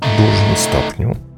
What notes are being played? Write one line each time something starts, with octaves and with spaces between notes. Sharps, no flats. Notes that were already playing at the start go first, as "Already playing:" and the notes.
A3 D#4